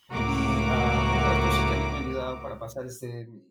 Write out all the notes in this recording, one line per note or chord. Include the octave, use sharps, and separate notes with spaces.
C#2 A2 A#3 F#4 A#5 D6